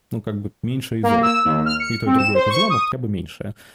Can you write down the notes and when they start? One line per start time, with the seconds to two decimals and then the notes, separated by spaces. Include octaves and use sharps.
1.03 A#3
1.22 E6
1.45 D#2
1.66 F6
1.80 C#7
2.06 C4
2.18 E7
2.35 C5
2.50 C#6
2.70 D#6